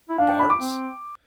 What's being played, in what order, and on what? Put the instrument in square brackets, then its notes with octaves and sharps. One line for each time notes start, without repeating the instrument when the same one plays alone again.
[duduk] E4
[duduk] D4 [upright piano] F5
[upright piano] G5
B5
D6
[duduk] C4